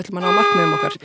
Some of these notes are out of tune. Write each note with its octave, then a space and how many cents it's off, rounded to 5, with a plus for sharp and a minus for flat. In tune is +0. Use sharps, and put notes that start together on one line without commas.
G#4 -25 D6 +25